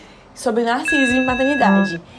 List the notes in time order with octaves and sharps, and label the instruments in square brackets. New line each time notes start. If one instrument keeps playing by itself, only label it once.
[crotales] G#6 E7
[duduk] G3